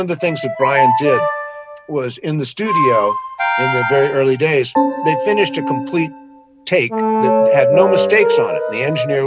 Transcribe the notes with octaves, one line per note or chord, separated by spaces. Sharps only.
E5
B5
A5
D5
C6
F5 G5 A#5
C#4 C5 A5
A3
C#5
G2
A4 A#4
B4 D#5